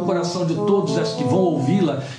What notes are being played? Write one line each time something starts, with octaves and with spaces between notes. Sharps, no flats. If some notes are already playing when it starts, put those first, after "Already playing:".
Already playing: F3
G#3
A3
B3
B3